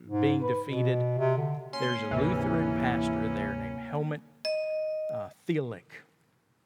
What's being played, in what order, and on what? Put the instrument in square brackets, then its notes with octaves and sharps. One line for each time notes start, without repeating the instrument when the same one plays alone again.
[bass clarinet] G#2
B4
B2
C3
D3
[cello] A#3 [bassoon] C#4 [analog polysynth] C6
[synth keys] D2 G#2 C3 [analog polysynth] E3
[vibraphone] D#5